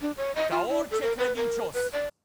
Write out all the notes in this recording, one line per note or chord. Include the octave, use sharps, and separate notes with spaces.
D4
C#5
D#5
F4
E4
A4
A#4
B4
A#4
B4
D5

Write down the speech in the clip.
ca orice credincios